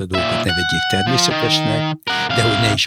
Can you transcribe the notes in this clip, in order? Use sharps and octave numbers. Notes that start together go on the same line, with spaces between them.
A#2 E5
F#5
F3
D#3
A#4 F#5
C3 F5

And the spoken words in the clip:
a dolgokat ne vegyék természetesnek, de hogy ne is